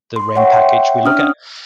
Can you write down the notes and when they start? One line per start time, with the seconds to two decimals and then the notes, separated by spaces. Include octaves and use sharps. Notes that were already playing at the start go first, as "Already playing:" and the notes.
0.16 C6
0.36 C#5 E5 F#5 G5 C#6
1.04 C#4 D4 D#6 F6